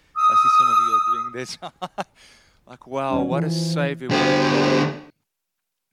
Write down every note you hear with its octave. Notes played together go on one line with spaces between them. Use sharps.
D#6 E6
D#2 G3 C#4
E3 F3
D3 A3 F#4 G4 C5